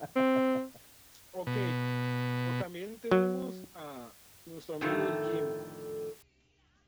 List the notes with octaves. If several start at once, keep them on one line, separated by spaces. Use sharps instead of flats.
C4
B2
F#3
F2 A2 D3 D#3 A3